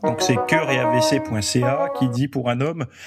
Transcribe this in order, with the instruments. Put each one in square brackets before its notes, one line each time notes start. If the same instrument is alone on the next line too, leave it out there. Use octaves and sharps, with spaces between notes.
[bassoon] D#3
F#3
B3
D#4
C#4
D#4
C#4
C#4
B3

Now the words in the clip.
Donc, c'est cœur et avc.ca qui dit pour un homme,